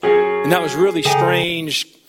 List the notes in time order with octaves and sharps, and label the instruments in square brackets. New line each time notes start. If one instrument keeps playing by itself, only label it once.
[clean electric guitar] F#3 C#4 [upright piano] G#4
[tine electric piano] C#3 [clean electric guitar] D#4 [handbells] A4 G5 G#5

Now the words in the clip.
And that was really strange